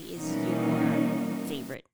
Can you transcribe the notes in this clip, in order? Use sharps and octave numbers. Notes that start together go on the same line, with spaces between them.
B2 E3 G3 A#3 C#4 D#4